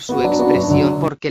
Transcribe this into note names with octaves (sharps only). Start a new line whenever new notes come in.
B3 F#4
F#3 D4
B3 D4 F#4
F#2 D4
D3 F#3